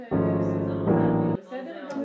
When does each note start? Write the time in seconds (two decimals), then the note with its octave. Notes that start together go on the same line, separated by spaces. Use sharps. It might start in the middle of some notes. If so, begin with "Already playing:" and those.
0.11 G#1 G#2 F3 A3 C#4
0.86 A1 A2 F#3 A#3 D4